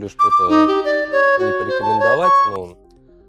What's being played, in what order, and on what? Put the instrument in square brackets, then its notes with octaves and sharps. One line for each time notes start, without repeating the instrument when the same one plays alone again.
[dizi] D6
D6
D#4
G4
D5
C#5
F#4
C5
A5
C#5
C#6